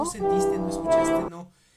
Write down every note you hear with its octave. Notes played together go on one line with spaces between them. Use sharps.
G2 E3 G4
D2 C3 E3 E4